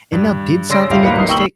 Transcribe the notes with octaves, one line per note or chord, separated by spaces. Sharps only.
G2
C#3 D5 C6 E6 A#6 D7
G1 G3 F4 G4 E5 F5
G#1 A#3 D#4 B4 C#7
B1 D#4 C7
G5 C#6 E6 F#7 G7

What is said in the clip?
And now, did Santi make a mistake?